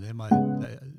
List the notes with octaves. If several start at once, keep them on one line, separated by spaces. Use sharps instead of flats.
C#3 G#3 B3 F#5